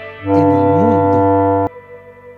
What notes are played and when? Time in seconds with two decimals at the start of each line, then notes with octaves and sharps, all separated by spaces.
0.21 G2